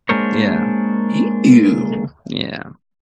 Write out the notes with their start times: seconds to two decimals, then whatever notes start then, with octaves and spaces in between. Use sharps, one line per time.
0.09 G#3 A#3 D4 A#4 C5 C#5